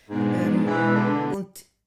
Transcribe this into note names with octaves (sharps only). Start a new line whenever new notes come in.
G#2 B2 G#3 B3 D4
E3
D3